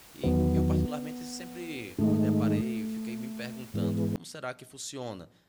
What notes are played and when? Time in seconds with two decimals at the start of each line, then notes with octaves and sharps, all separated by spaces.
0.23 E2 D#3 F#3 B3
1.98 G#2 D#3 G#3 A3 D#4
3.74 G#2 E3 G#3 B3